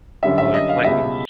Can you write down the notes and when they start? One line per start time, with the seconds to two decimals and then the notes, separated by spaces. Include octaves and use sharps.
0.23 F#2 D3 G3 E5
0.38 E5
0.54 D#5
0.69 F5
0.84 C#2 B2 G3 E5